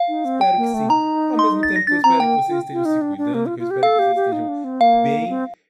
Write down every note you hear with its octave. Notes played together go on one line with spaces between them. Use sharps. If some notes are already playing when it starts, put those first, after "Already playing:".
Already playing: F5
D#4
C4
G5
A#3
A3
D#4 A#5
C6
A6
A#6
D4 A6
C4 A#5
A#3 G5
F4
F4
D#4
D4
D4
A#3
F4
F4
G4
A4 F5
G4
G4
D#4
D4
C4
A#3 F5
C4